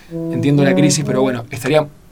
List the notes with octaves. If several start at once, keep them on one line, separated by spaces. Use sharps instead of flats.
E3
F#3
G#3